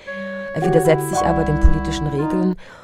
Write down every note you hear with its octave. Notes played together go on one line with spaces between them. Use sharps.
G3 C#5
D3 F#4 G4
E4
C2 D5 F#5 C#6
D#4 F4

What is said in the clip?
Er widersetzt sich aber den politischen Regeln